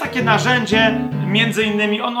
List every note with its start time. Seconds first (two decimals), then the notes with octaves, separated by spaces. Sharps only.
0.05 A#3 A#4 E5
0.18 A2 D3 F#3 A#3 F#4
0.72 D2 B3 C#4 G#4 A4 F#5
1.11 D3 G3 G#3 B3 A4
1.62 A3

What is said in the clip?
takie narzędzie, między innymi, ono,